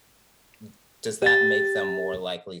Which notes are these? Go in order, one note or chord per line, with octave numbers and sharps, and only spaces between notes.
G4 A6